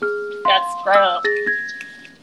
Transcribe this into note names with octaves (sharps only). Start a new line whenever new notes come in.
G#4 F6
F5 C6
E6
G#4 A6 A#6
G#6 A#6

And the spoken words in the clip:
You got scrub.